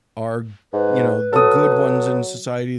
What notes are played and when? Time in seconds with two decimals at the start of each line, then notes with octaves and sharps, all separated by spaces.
0.73 G#2 B4
1.33 F#3 A4 D#6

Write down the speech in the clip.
are you know the good ones in society.